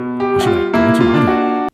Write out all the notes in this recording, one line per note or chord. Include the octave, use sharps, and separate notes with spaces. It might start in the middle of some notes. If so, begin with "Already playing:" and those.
Already playing: B2
G4
G3
F#4
F4
A#3 E4
F4
D4
F#4